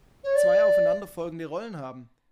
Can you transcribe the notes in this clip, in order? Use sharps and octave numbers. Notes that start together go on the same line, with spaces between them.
C#5
D5